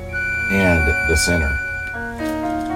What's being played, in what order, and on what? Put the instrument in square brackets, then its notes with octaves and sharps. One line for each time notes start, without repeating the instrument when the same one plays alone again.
[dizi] F#6 [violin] D7